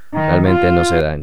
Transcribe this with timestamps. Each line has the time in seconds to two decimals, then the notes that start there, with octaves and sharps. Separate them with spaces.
0.13 D#3
0.47 F4